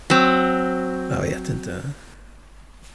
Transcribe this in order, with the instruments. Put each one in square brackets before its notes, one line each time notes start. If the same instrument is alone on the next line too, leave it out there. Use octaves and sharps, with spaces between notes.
[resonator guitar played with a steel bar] F#3 C4